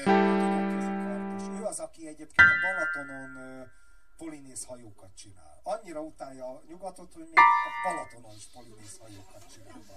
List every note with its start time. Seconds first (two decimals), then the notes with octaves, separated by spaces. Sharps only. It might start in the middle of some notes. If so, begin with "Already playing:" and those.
0.06 G3 E4 G4 A4
2.39 F6 G6 A6 B6
7.37 A#5 B5 D6 A6 B6 C7